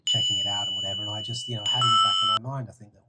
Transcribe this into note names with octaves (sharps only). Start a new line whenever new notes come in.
F#7
F#7
E6